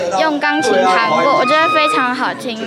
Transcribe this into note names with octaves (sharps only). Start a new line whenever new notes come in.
G5
C6
D#6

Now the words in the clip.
用钢琴弹过，我觉得非常好听。